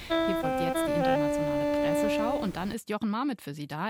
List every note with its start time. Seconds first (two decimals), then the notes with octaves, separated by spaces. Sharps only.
0.10 E4
0.43 C4
0.74 E4
0.87 D4
1.01 C4
1.16 D4